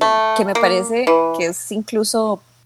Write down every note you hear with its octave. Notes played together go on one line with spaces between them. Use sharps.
A3
A#3
E3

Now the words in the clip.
que me parece que es incluso